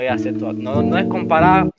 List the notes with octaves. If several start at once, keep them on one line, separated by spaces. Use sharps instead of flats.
A2 A3 D#4
A#2 F#3 A#3 D#4 A4
D#2 D#3 F#3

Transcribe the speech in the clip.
es, acepto- no, no es comparada